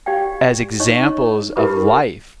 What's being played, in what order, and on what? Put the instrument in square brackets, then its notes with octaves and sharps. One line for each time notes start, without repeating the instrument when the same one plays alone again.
[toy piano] G4 D5 F5 G5
D#4 C#5 D#5 C#6
E4 G4 A#4 B4 B5 D6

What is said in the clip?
as examples of life.